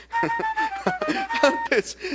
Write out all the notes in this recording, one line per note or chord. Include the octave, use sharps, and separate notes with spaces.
A#5
A#5
A5
A5
G5
F#5
D#5
G5
A#5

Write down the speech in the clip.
Antes,